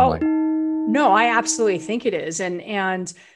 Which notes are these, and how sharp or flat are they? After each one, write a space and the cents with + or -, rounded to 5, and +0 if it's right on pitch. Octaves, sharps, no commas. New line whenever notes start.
D#4 +20
D#4 +35